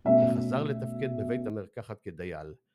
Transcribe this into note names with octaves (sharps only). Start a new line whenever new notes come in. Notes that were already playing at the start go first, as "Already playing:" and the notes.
B2 A3 C#4 E5